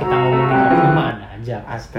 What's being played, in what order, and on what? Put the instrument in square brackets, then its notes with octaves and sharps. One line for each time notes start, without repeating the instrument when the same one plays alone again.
[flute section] F#4 A#5 E6
[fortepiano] F5
A3
[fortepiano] C3 G3 [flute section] C#4 G5 F#6
[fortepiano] C#3 E3 F3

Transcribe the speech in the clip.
kita ngomongin oknum mah ada aja pasti.